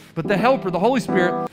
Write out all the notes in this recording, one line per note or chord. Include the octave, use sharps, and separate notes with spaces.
E3 G3 B3 E4 G4
E3 G3 B3 E4 G4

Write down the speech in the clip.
But the Helper, the Holy Spirit,